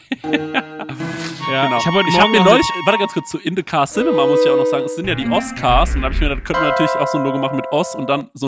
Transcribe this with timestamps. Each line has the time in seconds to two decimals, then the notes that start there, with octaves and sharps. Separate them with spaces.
0.24 D#3
1.00 E3
1.41 A#5 C#6
3.92 D#4 B4
5.04 A#2
5.20 A#3
5.34 C4
5.57 B2
5.69 F1
5.84 A#1
5.96 D2
6.11 F1
6.54 C5 E5 F5 B5 C6